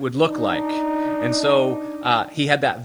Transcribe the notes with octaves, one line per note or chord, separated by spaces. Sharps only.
D4 D#4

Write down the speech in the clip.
would look like. And so uh, he had that